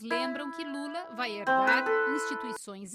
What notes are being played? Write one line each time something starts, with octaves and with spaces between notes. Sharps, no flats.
E4
C4
B4
A4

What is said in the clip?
lembram que Lula vai herdar instituições